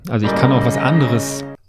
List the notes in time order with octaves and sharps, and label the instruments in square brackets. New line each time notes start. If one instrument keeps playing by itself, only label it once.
[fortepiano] A1 G3 A#3 [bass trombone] C#3 [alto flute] D#5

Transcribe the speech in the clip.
Also ich kann auch was anderes